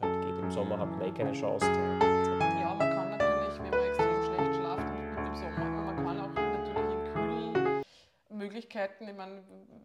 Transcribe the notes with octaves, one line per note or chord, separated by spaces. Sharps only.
F#2 A4
F#2
E3
C#3
F#2 G#4
F#2 A4
E3 G#5
C#3 E5
D2 D5
D2
B4
E3 A4
C#3 A4
D2
D2
E3
C#3
D2 G#4
D2 A4
E3 G#4
C#3 F#4
G#4